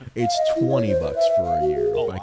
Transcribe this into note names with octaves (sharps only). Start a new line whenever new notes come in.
F5
D#5
E4
C#5
C5
B4
E5
E5
F5
F#4
G#4
A#4